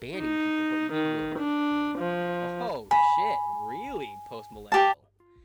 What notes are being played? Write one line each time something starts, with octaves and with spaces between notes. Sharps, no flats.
D#4
D#3
D4
F3
G#5 B5
G4 A5